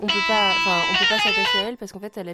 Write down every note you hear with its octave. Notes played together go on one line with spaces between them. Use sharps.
E4
F#4
A#4
A4
G#4
A4
B4